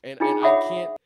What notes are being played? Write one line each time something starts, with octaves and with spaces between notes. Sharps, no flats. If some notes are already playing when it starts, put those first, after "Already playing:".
D4 D#4 F4 G#4
C#5 E5 F#5 B5 D6 D#6